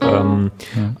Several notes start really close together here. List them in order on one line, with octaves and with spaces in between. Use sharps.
C#4 A#3 C#3